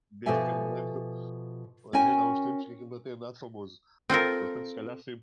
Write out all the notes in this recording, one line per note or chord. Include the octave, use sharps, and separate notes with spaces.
B2 F3 G4 A4 E5 G#5
C#4 F#4 A#4 C#5 G5 G#5
C4 F4 A4 A#4